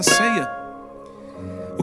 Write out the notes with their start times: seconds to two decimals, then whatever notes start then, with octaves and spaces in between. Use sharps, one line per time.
0.07 C#5 F5